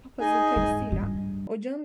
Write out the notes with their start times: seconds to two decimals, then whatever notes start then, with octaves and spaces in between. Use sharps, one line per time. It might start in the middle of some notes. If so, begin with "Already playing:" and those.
0.20 D#4 G#4 D#5 G#5
0.56 G#2
0.92 G2